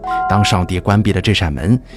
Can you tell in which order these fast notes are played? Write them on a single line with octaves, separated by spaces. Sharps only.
F#5 C6 F6